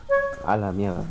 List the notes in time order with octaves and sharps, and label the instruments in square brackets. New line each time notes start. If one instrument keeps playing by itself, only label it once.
[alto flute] C#5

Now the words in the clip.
A la mierda.